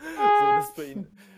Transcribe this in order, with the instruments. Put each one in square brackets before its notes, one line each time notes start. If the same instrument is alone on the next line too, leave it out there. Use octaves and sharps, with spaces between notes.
[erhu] G#4